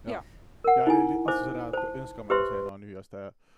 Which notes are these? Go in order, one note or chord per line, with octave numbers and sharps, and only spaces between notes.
A#4 F#5
D#4 E4 G#5
C5 E5 G#5 D6
C5 A5
G4 B4 C5 E5 C6